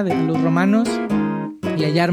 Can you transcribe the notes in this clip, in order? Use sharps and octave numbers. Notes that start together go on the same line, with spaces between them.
C4 G4 F#5
C4 F#5
A#3 B3 E4 F4 G#4
D#3 G#3 C#4 D#4 F4
F#3 E4 F#4 D#5
E3 G4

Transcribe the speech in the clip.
a los romanos y hallar